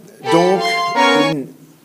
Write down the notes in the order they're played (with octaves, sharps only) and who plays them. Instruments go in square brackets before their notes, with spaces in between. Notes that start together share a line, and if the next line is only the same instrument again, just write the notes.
[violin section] G4 A4 B5
F5 C6
[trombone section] B3 C#4 A#4 [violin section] C#5 G#5 C#6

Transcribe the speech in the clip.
donc une,